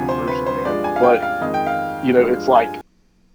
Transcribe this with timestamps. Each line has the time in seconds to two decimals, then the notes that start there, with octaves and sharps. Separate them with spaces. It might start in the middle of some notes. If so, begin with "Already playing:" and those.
Already playing: D2 C3 F3 G#5
0.09 C5
0.28 B4
0.46 C5
0.65 G2 F3 G#3 D5
0.84 G#5
0.96 F5
1.03 G5
1.22 F5
1.41 F2 D#3 G#3 D#5
1.54 G5
1.67 F5
2.17 G2 F3 G#3
2.55 G#5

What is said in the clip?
to person, man. But you know, it's like